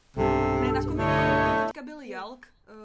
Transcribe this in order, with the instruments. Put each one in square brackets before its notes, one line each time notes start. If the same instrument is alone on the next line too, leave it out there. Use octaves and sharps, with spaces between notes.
[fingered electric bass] B1 G2 [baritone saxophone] C3 [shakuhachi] A4
[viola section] D3 C#5 D#5 [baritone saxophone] A3 [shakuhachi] E4